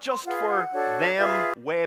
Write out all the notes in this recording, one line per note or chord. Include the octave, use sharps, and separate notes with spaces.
C6
F4 G#4 B4 F#5
F5
F#5
D4 F#4 A4 C#5
F4 G#4 B4 E5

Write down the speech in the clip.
just for them way